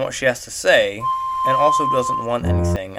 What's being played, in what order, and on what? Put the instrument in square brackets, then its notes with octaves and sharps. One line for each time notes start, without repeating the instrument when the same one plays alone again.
[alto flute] C6
[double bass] F2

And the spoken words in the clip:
what she has to say and also doesn't want anything